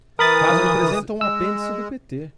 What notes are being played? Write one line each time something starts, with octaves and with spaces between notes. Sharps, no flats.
E3 A#4 B5 D#6 A6
G#3 E6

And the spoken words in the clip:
Caso ela não, representa fosse, um apêndice do PT.